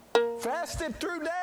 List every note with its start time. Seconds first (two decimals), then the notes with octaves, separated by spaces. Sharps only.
0.15 A#3